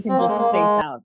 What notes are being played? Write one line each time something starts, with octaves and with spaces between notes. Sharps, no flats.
C4
A#3
G#3
A#3
G#3